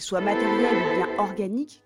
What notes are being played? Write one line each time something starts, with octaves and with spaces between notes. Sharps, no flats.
B3 E4 G4 A4 B4 C5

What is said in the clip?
soient matériels ou bien organiques,